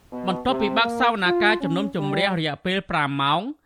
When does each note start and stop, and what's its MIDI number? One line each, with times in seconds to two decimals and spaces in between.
0.13 0.40 47
0.47 0.75 48
0.80 1.08 58
1.25 1.57 65
1.61 1.85 61
1.99 2.28 55